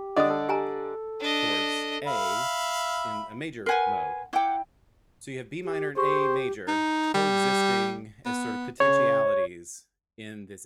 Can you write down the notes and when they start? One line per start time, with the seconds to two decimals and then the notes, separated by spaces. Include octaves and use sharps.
0.16 D3 D5 D#5 D#6
0.49 G4 G#5 A#5
1.20 D4 D#5
2.07 E5 F5 B5
3.66 A#4 B4 F#5 G#5 C6
4.33 E4 F#5 G5 D6 G6
5.64 G4
5.97 G4 G#4 C5 C#6
6.68 D#4
7.14 G3
8.25 B3
8.80 C#3 C#5